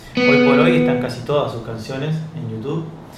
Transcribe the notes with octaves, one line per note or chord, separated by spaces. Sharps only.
B3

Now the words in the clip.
Hoy por hoy están casi todas sus canciones en YouTube